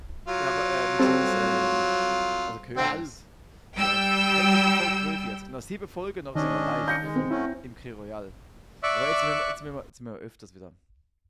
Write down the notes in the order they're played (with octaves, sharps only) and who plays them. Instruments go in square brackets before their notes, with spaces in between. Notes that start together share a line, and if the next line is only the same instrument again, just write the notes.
[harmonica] F#3 F4
[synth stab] G3 C4 A4
[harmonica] D3 C4
[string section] G3 G5 E6
[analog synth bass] D#3 [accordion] C#4 D4 D#5
[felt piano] G6 A#6 C#7
[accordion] G#3
[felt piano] C4
[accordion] F#3 A3 C#4 [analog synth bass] E4
[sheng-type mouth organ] D5 E5 C#6 D6 E6 F#6